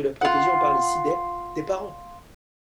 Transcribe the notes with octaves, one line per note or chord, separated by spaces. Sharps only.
F4 F#5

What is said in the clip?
les protéger. On parle ici des, des parents.